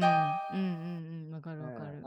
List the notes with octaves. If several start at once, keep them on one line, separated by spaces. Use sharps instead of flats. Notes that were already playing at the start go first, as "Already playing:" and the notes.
D#5 G5 G#5 D6